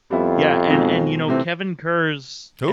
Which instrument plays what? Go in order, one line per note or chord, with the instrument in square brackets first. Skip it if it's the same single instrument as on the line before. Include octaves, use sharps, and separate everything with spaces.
[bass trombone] F2 [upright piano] G3 B3 E4
[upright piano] B2 G#3 C4 D#4
C3 E3 A3 C4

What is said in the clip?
Yeah, and and you know Kevin Kerr's Who?